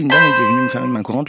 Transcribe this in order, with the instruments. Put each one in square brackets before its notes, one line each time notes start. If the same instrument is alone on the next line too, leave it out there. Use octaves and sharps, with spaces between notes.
[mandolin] C5 B5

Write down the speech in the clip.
Une dame était venue me faire une main courante.